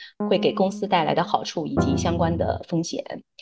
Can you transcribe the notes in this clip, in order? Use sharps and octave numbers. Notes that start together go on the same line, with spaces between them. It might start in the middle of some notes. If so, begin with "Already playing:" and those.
G#3
F2 A2 E3 G3 B3 F4